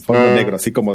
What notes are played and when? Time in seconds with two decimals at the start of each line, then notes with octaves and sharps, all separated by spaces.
0.11 B2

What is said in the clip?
fondo negro, así como